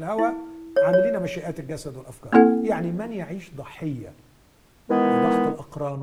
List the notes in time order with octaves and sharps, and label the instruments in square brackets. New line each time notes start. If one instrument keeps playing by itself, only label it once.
[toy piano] E4
C#5
C#5
[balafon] A#3 C4 E4 A4 F#5
[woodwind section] D#3 E3 G#3 B3